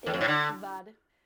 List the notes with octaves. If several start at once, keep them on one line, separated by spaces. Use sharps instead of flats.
E2
F2
A2
D3